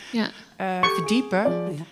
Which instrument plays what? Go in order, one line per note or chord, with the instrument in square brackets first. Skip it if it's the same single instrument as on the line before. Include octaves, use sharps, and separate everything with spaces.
[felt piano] G4 A4 [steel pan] C#6
[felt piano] G#4 D7
F3 G#4 D5